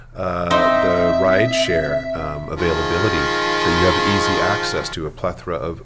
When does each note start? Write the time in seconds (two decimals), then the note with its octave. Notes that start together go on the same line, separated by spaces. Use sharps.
0.50 C4 D#4 E5
2.56 D#3 F3 G#3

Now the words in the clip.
uh, the ride share um, availability that you have easy access to a plethora of